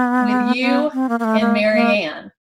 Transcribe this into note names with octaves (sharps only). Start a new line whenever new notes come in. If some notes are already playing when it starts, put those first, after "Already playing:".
Already playing: B3
B3
C4
A#3
A#3
A3
A#3
A#3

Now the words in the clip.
with you and Mary Ann.